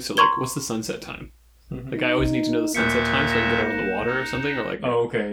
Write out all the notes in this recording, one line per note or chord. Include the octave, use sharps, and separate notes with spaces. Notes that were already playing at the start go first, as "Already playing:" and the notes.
A#5 C6 C#6 G#6 G7
D#4
D#2 A#2 A#3 E5 F#6 G6 C#7
A#6 E7
D#4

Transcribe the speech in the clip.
So like, what's the sunset time? Mhm. Like I always need to know the sunset time so I can get out on the water or something, or like Oh, okay.